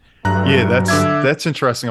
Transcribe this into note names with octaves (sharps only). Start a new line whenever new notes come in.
G2 F#3 A3 A#5 F#6
D3 E5 D6 G#6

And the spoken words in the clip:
yeah, that's that's interesting.